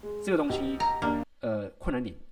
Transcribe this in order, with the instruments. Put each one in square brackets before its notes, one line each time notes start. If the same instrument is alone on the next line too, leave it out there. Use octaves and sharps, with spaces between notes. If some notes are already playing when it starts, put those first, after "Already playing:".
[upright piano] G#3
B1 G4
[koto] A#5
[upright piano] D#2 D4 [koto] A#3